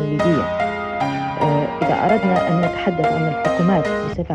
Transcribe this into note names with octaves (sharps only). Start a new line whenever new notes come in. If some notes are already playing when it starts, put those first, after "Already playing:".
Already playing: G#3
F2 D#5
G#3 F5
C#3 G5
A#3 A#5
C#4 F5
F5
G3
D#5
F4 F5
A#3 F5
C4 D#5
G#3 D#5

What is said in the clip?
الليبية؟ إذا أردنا أن نتحدث عن الحكومات بصفة